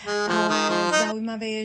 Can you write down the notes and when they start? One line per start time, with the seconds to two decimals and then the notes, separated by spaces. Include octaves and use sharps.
0.06 G#3
0.27 F3
0.49 D#3
0.70 F3
0.91 D#4